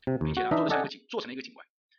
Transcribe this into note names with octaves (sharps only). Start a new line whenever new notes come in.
C3
D#2
F#4
E3 D4 D#4 D#5 E5
A4 D5 D#5 F#5 G#5